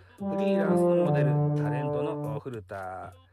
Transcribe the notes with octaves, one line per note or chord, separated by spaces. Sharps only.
G3
F3
D3
D3